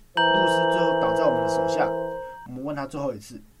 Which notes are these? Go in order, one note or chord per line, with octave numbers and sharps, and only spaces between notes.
E3 A#4 C5 A#5 G6 F#7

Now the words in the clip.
露丝最后倒在我们的手下。我们问她最后一次